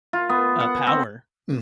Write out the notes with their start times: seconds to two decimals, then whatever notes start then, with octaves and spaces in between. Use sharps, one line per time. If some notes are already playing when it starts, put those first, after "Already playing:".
0.13 F4
0.29 B3
0.60 F#5
0.87 C4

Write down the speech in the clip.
uh, power Mhm.